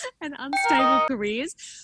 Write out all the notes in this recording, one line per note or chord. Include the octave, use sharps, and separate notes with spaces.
G5 C#7
A#4
D#5